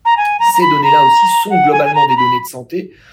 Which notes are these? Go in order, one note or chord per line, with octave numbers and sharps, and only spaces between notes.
A#5
G#5
A#5
A#5
B5
A#5
F#5
G#5
G#5
A#5
A#5
B5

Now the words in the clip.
Ces données-là aussi sont globalement des données de santé